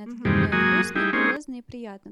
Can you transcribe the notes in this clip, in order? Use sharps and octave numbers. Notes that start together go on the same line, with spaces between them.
E2 G2 C3 D#3 G3 G#3
F#3 G#3 A#3 F#4 G#5 D#6
G3 D#4 E4 G4 G#4
G#3 A#3 C4 C#4 D#4 G#4